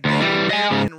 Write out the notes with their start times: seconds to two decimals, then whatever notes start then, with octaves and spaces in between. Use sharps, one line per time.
0.05 D2
0.20 E3 G3
0.50 D#5 G#5
0.71 G#2 C#3